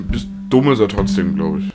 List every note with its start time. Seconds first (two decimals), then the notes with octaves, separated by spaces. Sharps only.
0.09 G3
0.98 G3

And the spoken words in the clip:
Bis dumm ist er trotzdem, glaube ich.